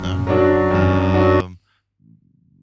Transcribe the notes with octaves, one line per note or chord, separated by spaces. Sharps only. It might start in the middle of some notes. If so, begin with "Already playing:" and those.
Already playing: F#2
F#3 D4 F#4
F#2
F#3 D4 F#4